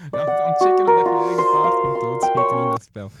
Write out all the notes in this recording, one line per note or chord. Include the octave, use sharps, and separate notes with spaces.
D5
F#5
F#4
A#4
F4
C5
F5
C6
G5
C#5
C#4